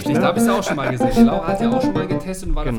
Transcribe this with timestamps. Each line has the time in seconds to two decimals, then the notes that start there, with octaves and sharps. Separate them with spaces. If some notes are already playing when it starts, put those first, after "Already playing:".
0.06 D4
0.14 A#3
0.21 C4
0.36 A#3
1.00 C4
1.16 A#3
1.31 G3
1.48 G3
1.60 A#3
1.72 C4
1.83 D4
1.95 D#3
2.11 D3